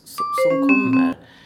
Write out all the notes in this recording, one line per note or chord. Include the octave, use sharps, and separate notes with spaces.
D6
C5
C#4
C4
C4